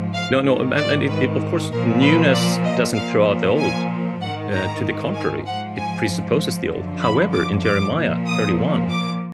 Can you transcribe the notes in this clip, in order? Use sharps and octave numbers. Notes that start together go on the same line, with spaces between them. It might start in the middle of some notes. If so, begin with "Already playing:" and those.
Already playing: G#2 F3
F5
G#2 D#3
D5
B4
A#2 F3 A#4
B4
D5
D#5
A#2 F3 F5
G#5
G#2 D#3 F#5
A#5
G#5
G#2 F3 F#5
G#5
F#2 D3 F3
B5
D6
D6
A#2 F3
D#6
D6